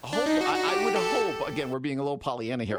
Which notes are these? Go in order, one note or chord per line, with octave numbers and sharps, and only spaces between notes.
D4
D#4
F#4
F#4
G4
A4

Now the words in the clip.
hope. I, I would hope. Again, we're being a little Pollyanna here.